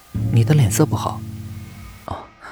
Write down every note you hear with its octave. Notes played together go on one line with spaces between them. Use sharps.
F#1 A2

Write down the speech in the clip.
你的脸色不好。哦，